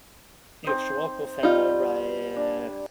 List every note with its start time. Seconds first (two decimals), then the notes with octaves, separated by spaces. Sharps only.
0.64 C4 D#4
1.43 G3 D#4 F4
2.36 D4